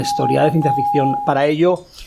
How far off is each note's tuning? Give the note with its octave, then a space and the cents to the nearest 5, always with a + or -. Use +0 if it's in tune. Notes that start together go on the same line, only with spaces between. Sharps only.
G#5 -25
G#5 -20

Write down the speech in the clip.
historia de ciencia ficción. Para ello